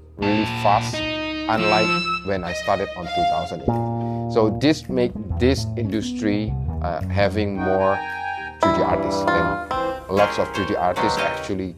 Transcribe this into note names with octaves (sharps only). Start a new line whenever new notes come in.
A#2 A5
D#4
F3 E6
D#5
F5
A#2
F#3
G#3
E2
A2
C#4
B3
A#2
C2
D#2
D3
F#2
F#2
D#4 F#4 G5
G5 G#5 A#5
G2 E3 G3 E4
F4
E3 C4 C5
C#4 E4 F4 G4 G#4 A#4
C5 C#5
C#3 F3 F#3 G#3 B3 G4
E4 G4 A#4 C#5 D#5 F5